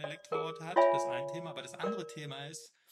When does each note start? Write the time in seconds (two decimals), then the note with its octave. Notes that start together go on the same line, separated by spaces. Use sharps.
0.04 D5
0.32 G#4 A#4
0.76 F4 C#5 D5 E5 G#5 B5
1.83 A#4 D5